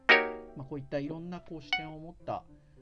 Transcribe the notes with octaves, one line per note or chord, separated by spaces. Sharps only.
A#3 D#4 F#4 G4 A#4 C#5
F#5